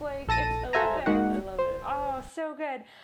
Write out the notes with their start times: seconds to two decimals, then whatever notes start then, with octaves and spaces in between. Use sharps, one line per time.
0.27 A#1 A4 A5 A#6 D#7
0.73 A4 C5 E5 G#5 A#5
1.06 G#3 A#3 D#4 F#4 F#5
1.59 C5